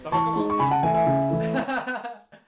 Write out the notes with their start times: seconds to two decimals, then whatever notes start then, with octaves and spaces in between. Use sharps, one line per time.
0.12 E3 A5 C#6
0.36 G#3 D#4
0.50 C#6
0.59 C#3 G#5 B5
0.71 F#5 A5
0.83 E3 A3 E4 E5 G#5
0.94 E5 G#5
1.06 C#3
1.30 E3 A3 E4